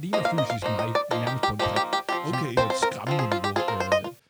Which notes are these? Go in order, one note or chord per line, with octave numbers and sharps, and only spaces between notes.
F3 A#3 D#4 D#5
F5
D#5
F5
F3 A#3 D#4
D#5
D5
F3 A#3 D#4 F4
G4
G4
F3 A#3 D#4 G4
G4
G4
F3 C4 F4 G4
G4
F3 C4 F4 C5
C5
A#4
F3 C4 F4
G#4
F4
G4
F3 C4 F4 G#4
A#4
C5
D#5
F4